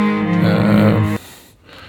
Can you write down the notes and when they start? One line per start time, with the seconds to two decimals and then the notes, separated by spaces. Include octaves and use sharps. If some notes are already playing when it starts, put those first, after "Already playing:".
Already playing: G#2 D#3 G#3
0.26 F3
0.66 G#3